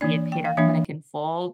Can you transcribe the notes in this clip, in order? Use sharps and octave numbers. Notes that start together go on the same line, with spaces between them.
E3 A#3 D4 D5
G5
F5
E3 A#3 D4 E5